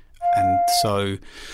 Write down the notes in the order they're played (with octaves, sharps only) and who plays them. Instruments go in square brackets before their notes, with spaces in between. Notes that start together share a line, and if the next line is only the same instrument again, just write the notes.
[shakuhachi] F5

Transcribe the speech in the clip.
and so